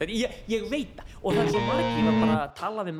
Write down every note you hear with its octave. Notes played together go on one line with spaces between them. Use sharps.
D3 E3 G#4
A#2 A#4
C5
A3